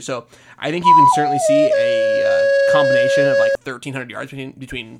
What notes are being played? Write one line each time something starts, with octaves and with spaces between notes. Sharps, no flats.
B5
F#5
E5
D#5
D#5
C#5